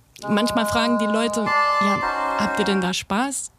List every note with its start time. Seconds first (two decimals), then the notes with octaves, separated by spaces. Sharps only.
0.23 G#3
1.46 D5 A5 C6
2.02 C#4 D#4 F#4 C5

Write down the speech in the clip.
manchmal fragen die Leute, ja, habt ihr denn da Spaß?